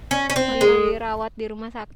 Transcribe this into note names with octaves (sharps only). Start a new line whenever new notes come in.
C#4
C#4
C4
G#3